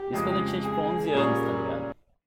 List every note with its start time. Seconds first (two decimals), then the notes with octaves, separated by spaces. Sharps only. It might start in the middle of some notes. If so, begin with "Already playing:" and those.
Already playing: G4
0.13 F2 C#3 G#3
0.64 G#4
1.13 A#2 G3 C#4 G#4 A#4 C#5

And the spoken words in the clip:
Isso quando eu tinha, tipo, 11 anos, tá ligado?